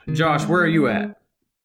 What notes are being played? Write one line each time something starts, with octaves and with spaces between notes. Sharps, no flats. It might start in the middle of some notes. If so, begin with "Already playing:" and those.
D#3
D#3
G#3
G#3
G#3
G#3